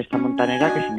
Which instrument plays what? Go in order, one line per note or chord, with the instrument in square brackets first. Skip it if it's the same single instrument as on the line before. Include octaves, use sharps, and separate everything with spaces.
[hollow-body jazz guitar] C#4
[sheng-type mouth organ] G#5
[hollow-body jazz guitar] D4 F#4 D#5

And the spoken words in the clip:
esta montanera que, sin